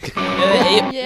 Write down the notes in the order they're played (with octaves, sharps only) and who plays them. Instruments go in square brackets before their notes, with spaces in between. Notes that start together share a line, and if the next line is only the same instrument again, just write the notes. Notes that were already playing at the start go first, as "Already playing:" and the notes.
[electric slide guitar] G2 F#3 C#4 [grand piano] D6
[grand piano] D6
C#6
B5
A5
G5